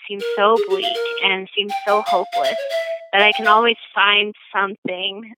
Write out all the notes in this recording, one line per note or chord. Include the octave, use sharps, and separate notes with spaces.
A#4
G#4
G4
F5
A#4
G5
G5
F5
F5
E5
C#5
E5
F5
G5
F5